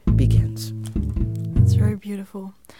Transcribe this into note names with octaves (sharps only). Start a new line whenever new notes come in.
A1
A2
D2 G#2
A2 E3
F#2 A#2